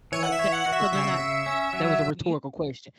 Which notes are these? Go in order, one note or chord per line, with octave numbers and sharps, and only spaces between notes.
E3 C#5
F#5
E5
C#5
F#5
F#4
E5
C#3 E5
C#3
C#4
F#3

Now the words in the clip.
Like that. That so then not. That was a rhetorical question.